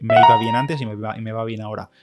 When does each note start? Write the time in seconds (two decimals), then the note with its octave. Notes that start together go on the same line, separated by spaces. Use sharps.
0.10 E5
0.16 F#5
0.23 A#5